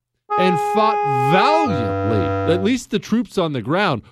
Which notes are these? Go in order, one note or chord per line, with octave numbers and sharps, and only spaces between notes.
G#4
G2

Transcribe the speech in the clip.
and fought valiantly, at least the troops on the ground.